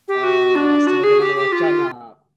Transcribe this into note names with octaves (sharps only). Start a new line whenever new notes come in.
G4
F#4
D4
F#4
G#4
G4
G4
F4